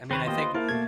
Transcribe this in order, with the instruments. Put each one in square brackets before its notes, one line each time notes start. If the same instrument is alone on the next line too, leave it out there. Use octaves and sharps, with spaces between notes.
[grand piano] D#2 [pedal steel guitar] C4 B4 C#5
[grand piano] A#3 B3 G4 [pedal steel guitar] F4 C5 D#5
[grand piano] B4
[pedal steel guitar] A#3 A5 [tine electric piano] E4 [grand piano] A#4 C5 F5
[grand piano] B2 A3 [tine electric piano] G#6